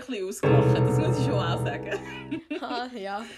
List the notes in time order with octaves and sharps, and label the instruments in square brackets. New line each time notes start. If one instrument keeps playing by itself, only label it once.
[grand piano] E1 C#5 [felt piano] C2 G#4 [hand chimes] D#4 A4 B4